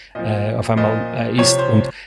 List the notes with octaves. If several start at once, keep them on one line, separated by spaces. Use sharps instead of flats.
A#2 F3 D#5
A#2 F3 D#5
C3 F3 C#5
C5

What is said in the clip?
äh, auf einmal äh, ist. Und